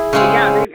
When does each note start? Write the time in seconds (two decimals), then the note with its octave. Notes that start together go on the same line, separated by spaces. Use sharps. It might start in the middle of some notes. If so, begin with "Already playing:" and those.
Already playing: E4 G#4
0.13 C#3 G#3 C4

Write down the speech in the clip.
So yeah, they